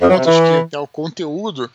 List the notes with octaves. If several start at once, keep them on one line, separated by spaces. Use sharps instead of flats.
F2
F#3
C3
E3